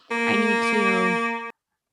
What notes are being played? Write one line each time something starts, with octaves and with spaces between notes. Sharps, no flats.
A#3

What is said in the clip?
I need to,